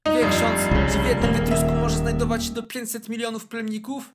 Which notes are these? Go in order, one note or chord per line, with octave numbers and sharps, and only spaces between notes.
D#4
F1 G2
C2 C#3
D#1 A#3
E5